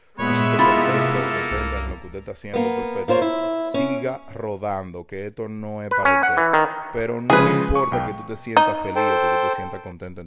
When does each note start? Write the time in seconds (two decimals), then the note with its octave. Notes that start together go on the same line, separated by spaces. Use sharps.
0.19 A#2 G#3 B3 B4 C#5 E5
0.59 C3 A#3 E4 F4 A4
1.51 C2
2.53 A#3 B3
3.08 A#3 F4 C5 C#5
3.22 E4
3.74 C#4
5.91 B4
6.05 C#4
6.23 F#5
6.37 E3
6.53 D#3
7.30 C#3 F3 G#3 G#4 B4
7.75 C#6
7.92 B1 G5
8.57 D#4
8.96 A4 C5 G5